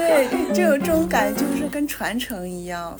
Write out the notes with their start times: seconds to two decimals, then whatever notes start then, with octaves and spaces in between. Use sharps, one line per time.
0.09 A4 B4 G5 A5
0.31 C4 E4 F#4 G4
0.49 G#3 D5
0.80 F#3 F4 G4
1.17 C#4 C5 F#5
1.35 A#2 F3 F#3 A#3 C4 C#4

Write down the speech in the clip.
对，这这种这种感觉就是跟传承一样。